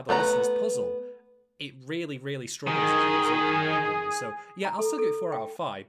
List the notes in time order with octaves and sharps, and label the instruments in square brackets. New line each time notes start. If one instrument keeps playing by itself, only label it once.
[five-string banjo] A3 B3 D5 A#5
[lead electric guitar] D#3 [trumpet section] G#4
[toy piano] A#5
A4
A4
G5